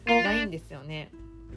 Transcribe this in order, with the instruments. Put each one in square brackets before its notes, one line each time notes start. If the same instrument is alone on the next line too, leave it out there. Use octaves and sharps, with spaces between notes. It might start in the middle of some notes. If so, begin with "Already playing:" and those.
[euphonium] A#3 [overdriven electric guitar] F4
[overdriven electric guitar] D4